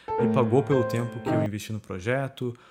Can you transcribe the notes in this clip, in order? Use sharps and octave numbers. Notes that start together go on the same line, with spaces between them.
A4
A2 A#4
C5
C3 D#3